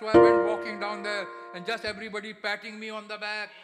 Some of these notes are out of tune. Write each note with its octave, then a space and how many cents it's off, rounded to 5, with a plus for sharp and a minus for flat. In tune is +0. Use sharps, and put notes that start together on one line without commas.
F4 +0 A#4 +0 D5 +0